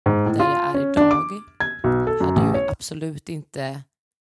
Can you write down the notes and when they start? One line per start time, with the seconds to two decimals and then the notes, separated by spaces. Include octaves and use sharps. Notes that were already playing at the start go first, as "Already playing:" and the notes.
0.06 G#2
0.26 A2
0.40 F4
0.74 C#4
0.97 D4
1.11 D6
1.60 G#6
1.84 B1
2.07 A4
2.20 F#2
2.36 A1
2.54 C#5